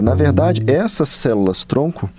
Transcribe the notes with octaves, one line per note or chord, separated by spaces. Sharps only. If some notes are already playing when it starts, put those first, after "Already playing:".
F#2
A2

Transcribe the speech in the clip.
Na verdade, essas células tronco